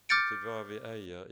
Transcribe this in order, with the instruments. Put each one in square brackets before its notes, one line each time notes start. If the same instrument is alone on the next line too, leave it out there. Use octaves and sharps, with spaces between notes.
[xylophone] D6 F6 G6 A6 C#7 D7